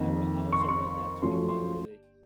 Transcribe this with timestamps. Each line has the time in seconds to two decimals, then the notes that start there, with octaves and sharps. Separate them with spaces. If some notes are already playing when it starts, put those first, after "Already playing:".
Already playing: F2 D#3 A#3 D#4
0.52 C#6
0.60 C6
0.69 C#6
1.22 F#2 F3 A3 C#4 C6
1.48 C6